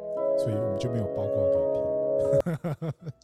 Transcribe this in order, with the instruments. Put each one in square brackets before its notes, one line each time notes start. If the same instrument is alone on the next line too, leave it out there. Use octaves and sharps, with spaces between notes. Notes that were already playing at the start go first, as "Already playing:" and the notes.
Already playing: [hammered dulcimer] E3 G#3
C#3 E4
C#3
F#4
E3
G#3 D#5
C#3
C#5
C#3
E3 D#4
G#3
C#3
C#3 D#4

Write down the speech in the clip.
所以我们就没有八卦可以听。